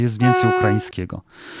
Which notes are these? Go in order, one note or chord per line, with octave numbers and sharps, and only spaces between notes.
F#4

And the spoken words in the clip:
jest więcej ukraińskiego.